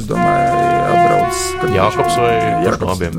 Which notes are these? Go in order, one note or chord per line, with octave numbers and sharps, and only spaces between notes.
F4
F4
F4
F#4
F#4
F4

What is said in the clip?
Es domāju, atbrauc. Jākops vai Jākops, no abiem?